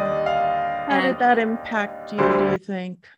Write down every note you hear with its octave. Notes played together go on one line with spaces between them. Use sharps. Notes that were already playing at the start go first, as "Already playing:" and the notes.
Already playing: D#2 D3 G3 A#3 D5 D#5
F5
D2 D3 G3 C5